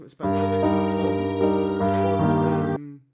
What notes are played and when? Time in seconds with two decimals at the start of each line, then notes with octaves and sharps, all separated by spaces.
0.23 G2 A#4
0.62 G3 D#4
1.01 G2 A#4
1.41 G3 D#4
1.80 G2 G4
2.19 D#3 A#3